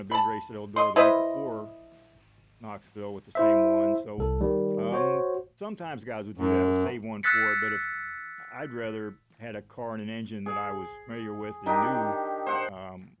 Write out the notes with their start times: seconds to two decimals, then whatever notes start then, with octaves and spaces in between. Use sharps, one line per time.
0.11 A5 B5
0.76 D#5 C6
0.96 E4 B4 C5 D#5
3.35 E4 C5 E5
4.18 C2 A4
4.41 D#3 G3
4.92 F#4 C5 C#5
6.38 F#2
7.23 E6 F#6 A6 B6 C#7
10.46 G#4
11.66 D#3 D4 D#4 G4
12.46 C5 F#5